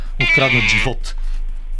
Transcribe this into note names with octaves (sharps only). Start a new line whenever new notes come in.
F4
E4
A3
C3
A2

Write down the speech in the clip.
Откраднат живот.